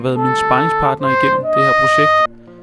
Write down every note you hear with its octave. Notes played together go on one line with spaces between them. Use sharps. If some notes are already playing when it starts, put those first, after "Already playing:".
A4
C5
D#5